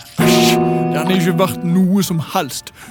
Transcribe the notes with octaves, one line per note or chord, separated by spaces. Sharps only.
E3 A#3 B3 F4 F#4 D#5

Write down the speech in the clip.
Æsj, den er ikke verdt noe som helst.